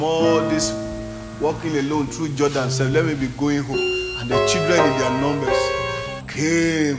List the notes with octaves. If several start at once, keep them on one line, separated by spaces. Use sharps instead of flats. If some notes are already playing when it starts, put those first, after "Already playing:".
A2 D#5
C3
F#4 F6
F#4 G#4 C#5 E5 C6
G4 A#4 D#5 C6
G4 C5 C#5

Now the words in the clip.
all this walking alone through Jordan. Said, let me be going home. And the children in their numbers came